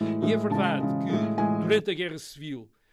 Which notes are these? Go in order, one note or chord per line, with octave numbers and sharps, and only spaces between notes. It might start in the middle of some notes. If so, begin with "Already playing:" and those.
Already playing: A2 E3 G#3
A2 E3 G#3
C#3 G#3 A5
C#3 G#3
A2 G#3
A2 G#3 G#5